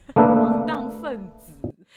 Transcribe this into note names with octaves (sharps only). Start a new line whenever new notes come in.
A3 A#3 D4 B4 E5